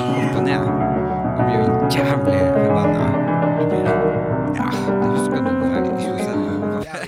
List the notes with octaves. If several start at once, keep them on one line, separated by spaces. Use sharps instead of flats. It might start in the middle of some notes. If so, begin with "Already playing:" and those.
Already playing: B2
C#3
C#3
F#3
D2
D2
D2
F#3
F#3
B2
B2
A3
B2
C#3
C#4
C#4
C#4
C#4
G#3
E3
D4
C3
D4
E3
D4
D#3
F#3
C2
D#3
C2
C3
G2
B3
G3
G3
B3
B3
C4
C4
C4
F#3
F#3
F#3
G#3
G2
G2
G#3